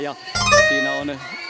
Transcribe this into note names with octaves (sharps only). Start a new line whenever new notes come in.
F5
C6
D#6
D5
D#5